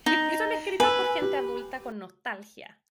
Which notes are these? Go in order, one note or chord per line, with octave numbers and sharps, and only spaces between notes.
D#4
B4 G#5 E6
G4